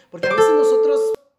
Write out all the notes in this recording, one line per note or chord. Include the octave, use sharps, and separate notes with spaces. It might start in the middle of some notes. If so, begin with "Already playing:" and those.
C5
D6
A4